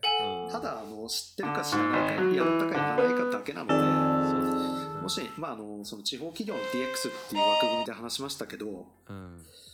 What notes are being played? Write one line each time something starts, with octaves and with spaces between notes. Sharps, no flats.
A4 F#5 G#5
D3
G#2
G#1
F#3
E3
D3
B3
F2 D#3 G#4 A4 D5
C5
D#5 A#5